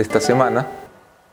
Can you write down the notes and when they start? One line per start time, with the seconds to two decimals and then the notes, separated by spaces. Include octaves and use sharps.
0.10 D4
0.17 A4
0.24 F#5
0.31 G4